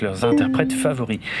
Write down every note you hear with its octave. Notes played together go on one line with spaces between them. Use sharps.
A#4
D4
C4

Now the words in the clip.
leurs interprètes favoris.